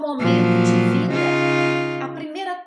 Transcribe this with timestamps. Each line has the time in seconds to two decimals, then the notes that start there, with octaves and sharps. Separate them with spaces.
0.20 A#2 F3 F#3
1.09 C#3 D#4 F4